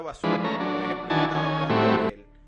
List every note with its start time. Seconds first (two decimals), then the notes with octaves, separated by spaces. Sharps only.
0.24 E3 F3 G#3 D4 B4
0.44 A3 C#4 A#5
0.60 F#3 D4
1.10 D#3 E3 D4 F#4 G#5 A5
1.35 D#3 C#4 G#5
1.69 A2 G3 A3 C4 E4 F#4